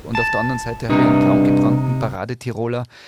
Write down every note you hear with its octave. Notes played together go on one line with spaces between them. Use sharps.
A5
G2 C3 D#4